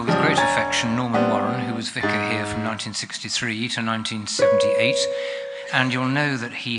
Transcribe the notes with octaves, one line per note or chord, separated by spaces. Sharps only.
G#2 C#3 F3 G3
E1 C#5 G#5 A#5 G#6 A6
G3 B3 C4 D4
G#2 A6
B4 C#5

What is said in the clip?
with great affection Norman Warren, who was vicar here from 1963 to 1978. And you'll know that he